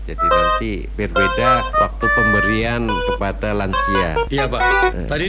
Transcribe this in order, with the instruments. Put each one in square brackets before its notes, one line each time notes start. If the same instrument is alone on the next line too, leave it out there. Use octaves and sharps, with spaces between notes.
[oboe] E5
[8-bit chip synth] C5 [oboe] D#5
[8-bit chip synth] C5 [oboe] F5
[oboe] E5
D#5
D5
[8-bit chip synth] B4
[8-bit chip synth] C5 [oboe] C#5
[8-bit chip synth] B4
A#4
G#4
[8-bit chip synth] F#4 [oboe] B4
[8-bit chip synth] G4
F#4